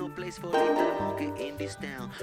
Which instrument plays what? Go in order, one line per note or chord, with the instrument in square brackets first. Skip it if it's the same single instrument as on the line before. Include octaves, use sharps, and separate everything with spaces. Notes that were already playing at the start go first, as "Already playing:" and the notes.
[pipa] G#3 G5 [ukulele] D4 F4 A#4
[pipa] E4 A#5 [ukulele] G4 D5 D#5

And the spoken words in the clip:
place for little monkey in this town.